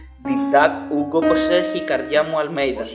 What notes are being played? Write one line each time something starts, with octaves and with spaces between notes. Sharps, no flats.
C#4
D#4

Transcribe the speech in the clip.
Διτάκ Ούγκο, πώς έχει η καρδιά μου Αλμέιδα.